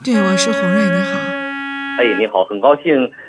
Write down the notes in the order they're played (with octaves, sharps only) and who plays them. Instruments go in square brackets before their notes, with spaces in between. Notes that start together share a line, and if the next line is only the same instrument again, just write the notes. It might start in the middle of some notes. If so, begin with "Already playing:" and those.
[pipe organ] C#4 G#6 [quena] C#5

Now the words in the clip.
对，我是洪瑞，你好。哎，你好，很高兴，